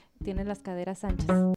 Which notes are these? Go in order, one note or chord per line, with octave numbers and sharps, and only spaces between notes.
D#4
C#4
C#4
D#3
F#3